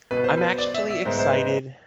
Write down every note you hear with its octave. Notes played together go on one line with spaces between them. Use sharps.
B2 B3 B4
C5
B4
D5
E5
E5
G#2 G#3 B3 C5
C5
B4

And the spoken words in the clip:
I'm actually excited.